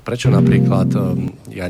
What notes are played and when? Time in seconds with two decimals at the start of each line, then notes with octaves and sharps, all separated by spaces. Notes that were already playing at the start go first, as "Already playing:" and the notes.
0.25 C3
0.32 F3
0.38 A#3
0.45 G3
0.52 C3